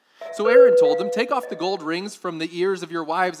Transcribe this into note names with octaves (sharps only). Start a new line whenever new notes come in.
E5
B4
F5
D#5